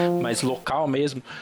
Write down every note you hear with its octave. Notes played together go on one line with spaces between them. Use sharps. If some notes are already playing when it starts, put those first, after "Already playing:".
Already playing: F3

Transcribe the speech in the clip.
mais local mesmo.